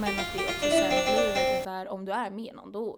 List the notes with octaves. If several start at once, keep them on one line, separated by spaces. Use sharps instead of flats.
G4
F4
G4
F4
D4
E4
D4
C4
D4
C4
D4
C4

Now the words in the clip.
men att det också sen blir verkligen så här om du är med någon då